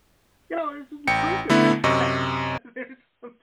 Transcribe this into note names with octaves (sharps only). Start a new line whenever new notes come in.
A1 G5 C#7
D3 A3 B3 E4
F#2 C3 D#5 C#6